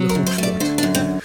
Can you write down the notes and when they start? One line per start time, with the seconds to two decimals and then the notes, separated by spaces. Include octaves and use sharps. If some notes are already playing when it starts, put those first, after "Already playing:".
Already playing: F#3
0.09 A#4
0.15 F#2
0.26 C5
0.38 A3 D5
0.60 D3 C5
0.78 D4
0.83 F#2
0.95 C4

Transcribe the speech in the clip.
de groepsport. Nee.